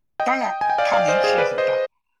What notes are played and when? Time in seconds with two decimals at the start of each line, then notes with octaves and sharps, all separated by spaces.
0.20 D#5 G5
0.61 G#5
0.70 G5
0.78 D5 F5
0.93 D5 F5
1.08 C5 D#5
1.24 G#4 C5
1.38 B4 D5
1.58 C5 D#5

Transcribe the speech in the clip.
当然他名气也很大，